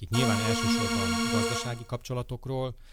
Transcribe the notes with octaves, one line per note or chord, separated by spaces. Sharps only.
A#3 C#6 F6